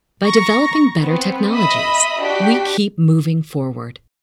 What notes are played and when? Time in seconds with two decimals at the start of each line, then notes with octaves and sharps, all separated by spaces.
0.23 A#5 C#6 A#6
1.04 B3 C4
1.53 D#5 E5 B5 D#6
2.21 D4 F#4 G4 B6